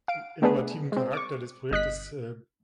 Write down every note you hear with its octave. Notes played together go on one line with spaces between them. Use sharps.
F5 D7
A3 B3 D4 G#4 B4
G#3 C4
C#6 D6
G1 D#5 F#6 B6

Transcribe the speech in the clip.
innovativen Charakter des Projektes äh,